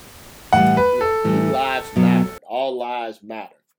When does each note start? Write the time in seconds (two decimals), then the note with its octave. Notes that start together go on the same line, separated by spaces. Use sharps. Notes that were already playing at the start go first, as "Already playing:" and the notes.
0.53 A2 E3 G3 F#5
0.77 B4
1.01 A4
1.24 A2 E3 G3
1.96 B2 F#3 B3